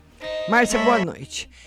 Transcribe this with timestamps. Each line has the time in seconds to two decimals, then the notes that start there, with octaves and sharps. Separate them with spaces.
0.20 D#4 C5
0.68 G#3 A#3 A4 C#5 E5 B5